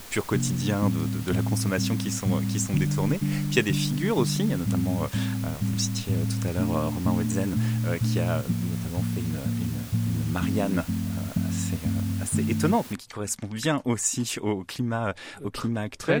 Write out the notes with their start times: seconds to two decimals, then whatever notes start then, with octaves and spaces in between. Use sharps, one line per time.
0.34 C3 F3 A#3 D4
0.82 A2 G3 C4
1.30 A2 G3 C4
1.77 A2 G3 C4
2.25 A2 G3 C4
2.73 D3 G3 D4
3.21 D3 G3 D4
3.69 D3 G3 D4
4.18 D3 G3 D4
4.66 A2 G3 C4
5.13 A2 G3 C4
5.61 A2 G3 C4
6.09 A2 G3 C4
6.57 A#2 A3 D4
7.05 A#2 A3 D4
7.53 A#2 A3 D4
8.01 A#2 A3 D4
8.48 A2 F3 A#3
8.97 A2 F3 A#3
9.44 A2 F3 A#3
9.92 A2 F3 A#3
10.40 G2 F3 A3 C4
10.88 G2 F3 A3 C4
11.36 G2 F3 A3 C4
11.84 G2 F3 A3 C4
12.32 G2 D#3 A3 D4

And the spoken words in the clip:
pur quotidien de, de, de, la consommation qui sont qui sont détournés. Puis il y a des figures aussi. Il y a notamment, euh, alors vous le citiez tout à l'heure, Romain Wedzen, qui a notamment fait une une, une Marianne assez assez étonnante, mais qui correspond bien aussi au climat au climat actuel.